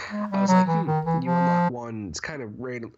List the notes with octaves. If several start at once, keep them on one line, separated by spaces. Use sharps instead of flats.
G#3
G3
F#3
E3
D#3
E3
F3